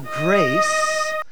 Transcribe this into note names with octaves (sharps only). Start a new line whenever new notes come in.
D#5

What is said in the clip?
grace